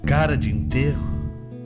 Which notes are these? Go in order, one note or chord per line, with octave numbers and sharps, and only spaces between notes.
F1 D2